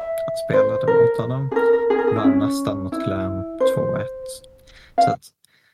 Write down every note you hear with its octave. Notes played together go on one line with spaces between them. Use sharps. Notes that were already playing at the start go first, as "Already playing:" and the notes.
Already playing: E5
C5
A#4
G#4
A#4
A#4
G#4
A#4
G#4
E4
C#4
E4
C5
F5